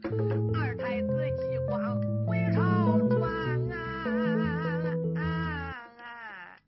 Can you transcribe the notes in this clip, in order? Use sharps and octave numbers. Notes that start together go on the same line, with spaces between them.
A2 A4
G#4
A2
F2 A4
F2
C5
G#3
C3 C5
F2
C5
C3
G#3 D5
A2
A2
F3 E5
A2
A4
G#3
A3 B4
B2 B4
A4
C2
B2
C2
C2
A3 B4
E3
A4
F2
E3 B4
F2 B4
E3 A4
E2
E2